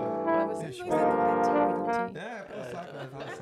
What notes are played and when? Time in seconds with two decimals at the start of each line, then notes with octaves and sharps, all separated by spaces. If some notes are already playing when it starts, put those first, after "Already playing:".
Already playing: G2 E3 A3
0.22 E4
0.86 G2 D3 F3 A#3 D#4
1.51 D4
1.82 A#3